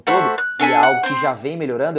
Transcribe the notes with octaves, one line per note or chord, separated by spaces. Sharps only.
A3 F#4 C5 B5
F#6
D4 A4 G#5 B5
F#5
C4 C5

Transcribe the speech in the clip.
todo, e é algo que já vem melhorando.